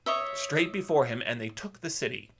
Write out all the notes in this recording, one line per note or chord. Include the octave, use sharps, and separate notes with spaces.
C#5 D#5 E5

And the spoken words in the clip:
straight before him, and they took the city.